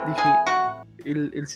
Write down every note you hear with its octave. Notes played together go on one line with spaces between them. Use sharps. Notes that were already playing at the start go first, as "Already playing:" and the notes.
Already playing: C3 E3 A3
G#4 G#5
F#4 F#5